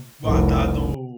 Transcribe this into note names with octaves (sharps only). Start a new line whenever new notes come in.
F1 C2